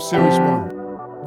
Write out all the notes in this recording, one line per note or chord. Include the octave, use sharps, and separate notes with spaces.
F3 C4 G4